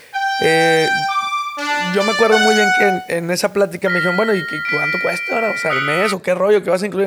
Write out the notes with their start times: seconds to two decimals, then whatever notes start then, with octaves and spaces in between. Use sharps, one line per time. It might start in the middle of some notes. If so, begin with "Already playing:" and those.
0.15 G5
1.09 D6
1.57 D4
1.99 D5
2.32 F#5
3.86 F6 A#6 B6
4.65 B6 D7
5.70 D#6 E6 F#6 B6 C#7 G7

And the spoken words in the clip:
Eh, yo me acuerdo muy bien que en, en esa plática me dijeron, bueno, ¿y cuánto cuesta ahora? O sea, al mes o qué rollo, qué vas a incluir.